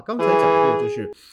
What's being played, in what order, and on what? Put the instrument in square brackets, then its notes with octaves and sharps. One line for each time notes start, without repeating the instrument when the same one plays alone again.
[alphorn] E3 [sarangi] G#4